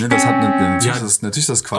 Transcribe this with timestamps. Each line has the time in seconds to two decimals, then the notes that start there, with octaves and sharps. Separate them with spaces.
0.11 C4 C#4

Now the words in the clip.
Ne, das hat ne- natürlich, Ja, das, natürlich das Quatsch.